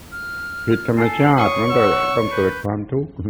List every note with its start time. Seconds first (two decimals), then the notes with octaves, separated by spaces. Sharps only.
0.12 F6
0.97 A4 G#5 C7
1.38 C#5 C#6 D#6
1.71 F#5 E6
2.31 B4 G6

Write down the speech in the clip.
ผิดธรรมชาติมันก็ต้องเกิดความทุกข์